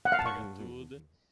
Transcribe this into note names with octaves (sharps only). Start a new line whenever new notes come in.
F#5
F5
A5
C#6